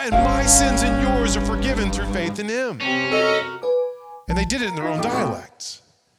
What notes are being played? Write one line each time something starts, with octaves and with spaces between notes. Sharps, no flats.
D#1 G#1 G2 C#4 F5
C3 C#4 G4
F#4 A4 A#4 D#5
B4 G#5 D6
B1 F3 A5
A#4 A#5
D#4 F4 A#6 B6
F2 A#2 D#4 F#4 G5 D6
C#2 B2 A3 F#4 C#6
G5